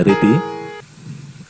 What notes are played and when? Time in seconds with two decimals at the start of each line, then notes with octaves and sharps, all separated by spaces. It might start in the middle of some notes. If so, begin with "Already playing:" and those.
Already playing: A2 E3 G#3
0.09 G#4 A#4